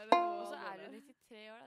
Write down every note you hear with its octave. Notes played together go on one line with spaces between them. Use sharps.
F4